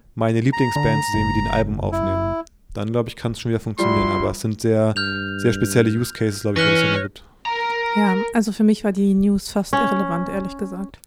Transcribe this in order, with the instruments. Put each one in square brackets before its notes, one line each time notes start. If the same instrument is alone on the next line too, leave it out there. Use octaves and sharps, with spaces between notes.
[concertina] A#5
[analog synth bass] D3
F#1
[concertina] E4
[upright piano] F3 G3 [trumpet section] E4 F#4 C6
[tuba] G2 [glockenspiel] F6 G6 F7
[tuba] E3 [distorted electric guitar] C#4 [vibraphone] B4 [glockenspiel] F6 F#6 A#6
[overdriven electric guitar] A#4 A#5
[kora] C#4